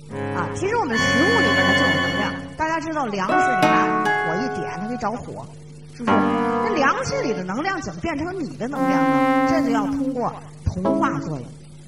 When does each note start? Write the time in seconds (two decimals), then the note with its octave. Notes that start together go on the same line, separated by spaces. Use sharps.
0.10 G#2 C#3
0.93 F#2 C#3 C4 C#6 F#6 A6
3.29 F#4 E5
3.62 F#3 A3 D#4
4.05 G#4
6.07 G2 A#3 B3
7.05 D3 F5
8.76 C4 C#4
10.85 G#2 C#4 E4